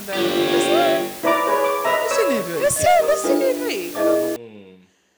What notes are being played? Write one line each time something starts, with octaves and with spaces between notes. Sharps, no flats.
G1 F4 G4 C#5
E4 B4 D5 A#5 D6
G#4 B4 C#5
D6
B4 D#5 E5 A#5
C#5 E6
C#6
D#5
G4 A#4 A#5 D#6
D4 F4 A4 B4 E5
E4 G#4 D#5 E5 A5 D6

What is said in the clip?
Da, dessa, Esse nível aí. Mas- Desse, desse nível aí. Era num.